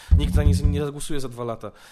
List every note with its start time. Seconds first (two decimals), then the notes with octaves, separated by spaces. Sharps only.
0.11 E2
0.23 F2
0.34 F2
0.45 F2
0.64 F2